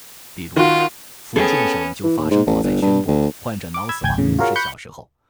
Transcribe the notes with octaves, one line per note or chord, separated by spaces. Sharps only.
D#3 F4 F#4
B3 C#4 G#4 A4 G5
E3
D#2
G#2
A1
G1
G2
D2
D6
B5 E6 G#6
G#1 C#2 G5 G#5 G6 G#6
E2 A2 C#3
F4 F#4 G#4 A#4 C#5 F5
B5 C#6 F#6 G6 C#7